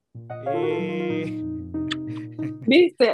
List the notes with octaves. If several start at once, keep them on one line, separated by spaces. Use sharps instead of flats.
A#2
A#2 D#5 F#5
A#2 C#5 F5
F4 A4
A#2 F#4 A#4
F4 A4
F#3
F4
F#3
F4
A#2 D#4
A#2
F2
F2
C3 D#4
C3
A#2
A#2
A#2 D#4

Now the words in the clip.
Eh... ¿Viste?